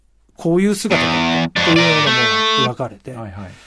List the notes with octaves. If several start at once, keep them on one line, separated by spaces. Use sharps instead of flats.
E2
F2 D4
A#4 D5
A3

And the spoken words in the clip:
こういう姿だったというようなものが描かれて、はいはい